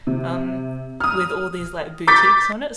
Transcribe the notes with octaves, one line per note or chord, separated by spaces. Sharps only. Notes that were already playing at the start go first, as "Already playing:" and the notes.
C3
D#6 F6
D6 G6 A6 B6